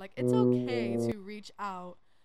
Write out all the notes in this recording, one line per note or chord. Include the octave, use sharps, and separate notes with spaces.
B2
A#2